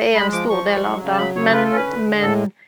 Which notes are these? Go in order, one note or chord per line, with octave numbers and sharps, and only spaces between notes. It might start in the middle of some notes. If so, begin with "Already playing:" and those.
G#3 B5
F3 D6
F3 C#6
G#3
F#3
C#3
A5
F#3 B5
C#3 C#5
F4 B4
A4
C#4
B4
D3
D3
A2 A4